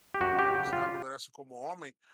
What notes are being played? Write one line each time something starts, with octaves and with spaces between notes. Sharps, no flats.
G4
F#2 F#4
G4
C#3 F#3
F4